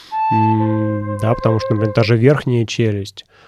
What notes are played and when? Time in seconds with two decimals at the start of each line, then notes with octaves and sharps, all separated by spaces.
0.12 A5
0.59 C5